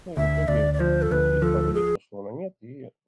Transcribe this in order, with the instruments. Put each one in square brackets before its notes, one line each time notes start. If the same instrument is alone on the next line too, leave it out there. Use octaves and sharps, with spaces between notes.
[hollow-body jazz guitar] D2 [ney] E5
[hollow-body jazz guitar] D2 [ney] D5
[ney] D5
[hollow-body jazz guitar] F3 [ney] C5
[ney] A4
[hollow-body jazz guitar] D2 [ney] B4
[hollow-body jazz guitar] F3 [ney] A4
[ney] G#4